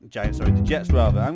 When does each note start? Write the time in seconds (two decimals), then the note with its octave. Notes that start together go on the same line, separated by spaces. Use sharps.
0.24 B1 D#4
0.42 E2 G2
0.67 F3
0.89 D#2
1.06 G2 C3